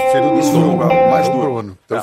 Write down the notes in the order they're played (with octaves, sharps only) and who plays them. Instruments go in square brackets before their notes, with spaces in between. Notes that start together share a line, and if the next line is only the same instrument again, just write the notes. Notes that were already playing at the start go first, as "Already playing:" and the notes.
Already playing: [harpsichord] C4
[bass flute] F4
D4
E4
D4
E3
F3
E3
[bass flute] F3 [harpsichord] C4
[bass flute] F3